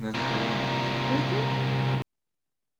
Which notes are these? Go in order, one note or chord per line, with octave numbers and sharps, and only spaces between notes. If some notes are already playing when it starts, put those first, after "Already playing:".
C2 A#2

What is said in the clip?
no es mi problema. Ujú.